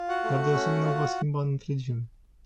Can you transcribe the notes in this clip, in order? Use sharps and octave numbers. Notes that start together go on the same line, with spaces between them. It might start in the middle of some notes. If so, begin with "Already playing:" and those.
Already playing: F4
F#4 F#5
A3
C#4
F4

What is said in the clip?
dar de asemenea o va schimba în întregime.